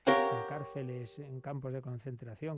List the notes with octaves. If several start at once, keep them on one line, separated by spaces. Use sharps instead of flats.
G4 A#4 C#5 F5 F#5